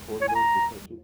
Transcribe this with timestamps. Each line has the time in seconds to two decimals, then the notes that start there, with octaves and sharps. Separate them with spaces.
0.21 C#5
0.28 G#5
0.35 A#5